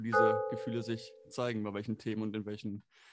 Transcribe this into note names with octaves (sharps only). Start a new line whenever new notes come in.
A4 B4 C5 G#5 D#6 F#6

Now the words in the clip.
diese Gefühle sich zeigen, bei welchen Themen und in welchen